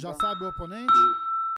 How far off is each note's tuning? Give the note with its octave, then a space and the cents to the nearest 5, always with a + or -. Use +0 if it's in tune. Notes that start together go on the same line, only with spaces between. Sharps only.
E6 -5
E6 +20